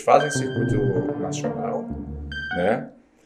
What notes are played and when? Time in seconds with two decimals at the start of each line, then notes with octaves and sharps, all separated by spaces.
0.20 G6
0.35 C3
0.56 A#2
0.77 B2
0.96 D3
1.08 D3
1.45 A#3
1.90 D2
2.32 G6
2.51 F#5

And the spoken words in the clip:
fazem circuito nacional, né?